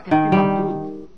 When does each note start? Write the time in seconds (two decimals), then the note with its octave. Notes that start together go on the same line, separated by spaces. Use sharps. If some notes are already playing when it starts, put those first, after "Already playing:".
0.11 D#3
0.32 G3